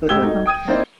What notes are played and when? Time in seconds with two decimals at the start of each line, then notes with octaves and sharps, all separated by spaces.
0.09 F1 G#2 G4 E6 G#6 G7
0.24 A3 D#4 F#4
0.46 G5 D#6 G#6 D#7
0.68 A#3 C4 D#4 E4 C5 D5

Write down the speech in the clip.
ok.